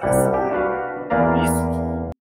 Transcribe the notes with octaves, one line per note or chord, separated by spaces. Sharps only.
C2 G3 F#5
G4
D4 F#4 B4 F5
E2 A#3 B4 D5 F5 A#5